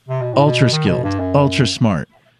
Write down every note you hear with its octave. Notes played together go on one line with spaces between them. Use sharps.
C3
B2
A2
B2
D#3
B2
G2
F#2
F#2